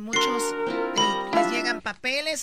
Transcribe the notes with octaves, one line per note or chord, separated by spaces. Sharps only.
D4 F#4 A#4 C6 C7
C4 E4 F4
G3 D#5 A#5 B5
D4 E4 F4 E5 F5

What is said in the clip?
Muchos eh, les llegan papeles